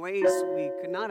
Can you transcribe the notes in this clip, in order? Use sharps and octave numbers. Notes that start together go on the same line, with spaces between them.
E4 F#4 C#5 F5